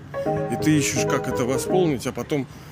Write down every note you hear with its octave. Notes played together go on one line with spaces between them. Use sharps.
C#5
D#3 G#3
C#5
G#2
D#3 G#3
B4
G#2 B4
A#4
D#3 G#3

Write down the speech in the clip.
И ты ищешь, как это восполнить, а потом